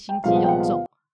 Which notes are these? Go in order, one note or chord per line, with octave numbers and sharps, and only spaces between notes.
G5
C2 A#2 F3 G#3 B3 F5
F#5
G5
F#5
F5